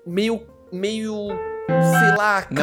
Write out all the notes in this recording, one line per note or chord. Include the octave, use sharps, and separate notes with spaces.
A4
E3 C4
F#5 E6 G6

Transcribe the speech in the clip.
meio. meio. sei lá, caótico.